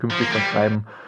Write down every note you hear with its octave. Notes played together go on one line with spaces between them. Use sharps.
F3
A#3
G3